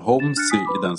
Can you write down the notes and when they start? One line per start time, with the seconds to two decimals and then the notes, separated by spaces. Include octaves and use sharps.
0.19 A6 E7
0.36 D4 F6 F#6 A6 C#7
0.50 G#5 D#6 B6
0.66 B4 B5 D6
0.77 C6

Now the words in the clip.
Homsi är den